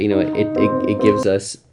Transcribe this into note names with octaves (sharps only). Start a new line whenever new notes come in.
D#4
D#4
C4
C4
C4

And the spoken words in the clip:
You know, it, it, it gives us